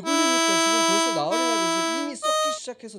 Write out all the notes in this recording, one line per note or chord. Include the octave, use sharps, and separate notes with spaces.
E4
E4
D#5